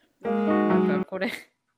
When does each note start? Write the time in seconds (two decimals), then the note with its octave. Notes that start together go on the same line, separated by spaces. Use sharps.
0.25 G#3 A#3
0.47 D#4 F#4
0.70 F#3